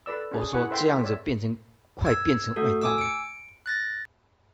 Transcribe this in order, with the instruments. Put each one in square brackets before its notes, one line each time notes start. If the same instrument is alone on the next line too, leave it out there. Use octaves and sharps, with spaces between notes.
[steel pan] A4 B4 D5 E6
C#4 D4 G#4
E4 B4 F#5 G#5 C#6
A4 C5 E5 G5 C6
E5
C#5 D5 E5 E6
[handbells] E6 G#6
A3 F#4 A4
G#5 D6 E6
C#7 D7
F#6 A6 A#6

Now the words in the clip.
我说这样子变成快变成外道了，